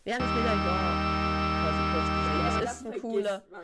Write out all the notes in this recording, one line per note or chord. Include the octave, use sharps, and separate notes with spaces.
D#2 G3 E6